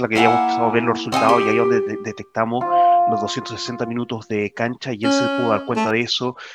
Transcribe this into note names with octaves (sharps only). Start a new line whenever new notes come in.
A#3 E4 F#5 G#5
C4 D#4 F#5 G#5
G4
F4
C#4
A3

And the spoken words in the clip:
la que ya hemos empezado a ver los resultados y ahí es donde de detectamos los 260 minutos de cancha y él se pudo dar cuenta de eso.